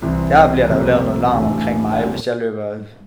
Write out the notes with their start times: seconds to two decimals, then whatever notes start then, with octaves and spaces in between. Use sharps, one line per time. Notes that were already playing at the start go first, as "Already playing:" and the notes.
0.02 C2 C3 E3
0.68 F1 F2 C3 G3 A#3
1.35 A1 G2 E3 A3
2.04 C3 G3